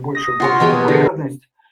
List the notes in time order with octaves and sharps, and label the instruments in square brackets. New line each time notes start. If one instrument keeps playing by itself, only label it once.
[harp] D#6 A#6
[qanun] F4 A#4 C#5 [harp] F#5 C6
[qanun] B2 G4 G5 [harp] E3 A#3 G#4
[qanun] D3 [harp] B5 A#6 C7